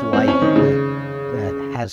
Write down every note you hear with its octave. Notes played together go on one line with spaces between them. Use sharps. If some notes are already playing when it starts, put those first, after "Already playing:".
Already playing: C#4
C4
C#4
D#3
C#3